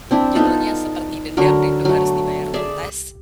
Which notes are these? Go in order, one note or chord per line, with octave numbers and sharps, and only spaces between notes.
C4 D4 E4
B3 D#4 F4 A4
D3 F#3 F#4 A#4
F#3 A3
G#4 D5 E5